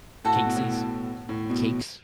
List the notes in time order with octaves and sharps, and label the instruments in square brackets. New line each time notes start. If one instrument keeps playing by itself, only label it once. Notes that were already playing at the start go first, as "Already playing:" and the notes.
[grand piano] A2 [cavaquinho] F#4 A4 F#5
[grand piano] A2
B2
A2
A2
B2